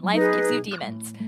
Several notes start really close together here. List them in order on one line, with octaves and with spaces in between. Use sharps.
D#4 B4 G#4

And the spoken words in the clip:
life gives you demons.